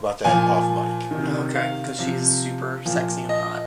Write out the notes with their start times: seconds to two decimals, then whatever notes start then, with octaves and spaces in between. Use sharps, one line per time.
0.25 A#2 F3 G#5
1.11 C3 D#3
1.55 F5
1.99 C3 F3
2.86 A#2 F3
3.29 D#5